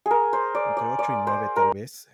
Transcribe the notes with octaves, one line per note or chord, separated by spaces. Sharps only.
G#4
A#4
C5
D5
D5
D5
C5
A#4